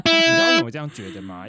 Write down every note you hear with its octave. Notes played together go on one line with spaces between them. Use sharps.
E4